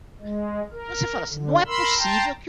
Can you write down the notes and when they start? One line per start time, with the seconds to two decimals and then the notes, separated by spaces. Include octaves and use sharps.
0.20 G#3
0.72 A#4
1.29 D3
1.66 A#4 B5 C6 E6
1.98 G5 A5 A#5 C6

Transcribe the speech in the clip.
Você fala assim: não é possível que